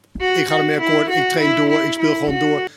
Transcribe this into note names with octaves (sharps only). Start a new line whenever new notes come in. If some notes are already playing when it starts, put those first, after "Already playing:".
F#4
F#4
E4
F#4
E4
E4
E4
F#4